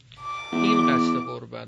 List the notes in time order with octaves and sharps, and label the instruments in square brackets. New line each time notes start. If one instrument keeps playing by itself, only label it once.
[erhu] D6
[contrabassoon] E2